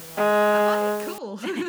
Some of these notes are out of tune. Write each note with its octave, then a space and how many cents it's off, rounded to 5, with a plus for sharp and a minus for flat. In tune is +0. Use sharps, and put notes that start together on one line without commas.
G#3 +10